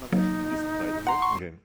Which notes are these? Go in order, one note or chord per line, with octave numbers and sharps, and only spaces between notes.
F#3 A#3 D#4
F#5 A#5 C6
C#6